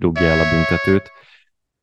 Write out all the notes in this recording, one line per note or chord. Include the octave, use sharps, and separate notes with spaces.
C#5 E5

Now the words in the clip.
rúgja el a büntetőt.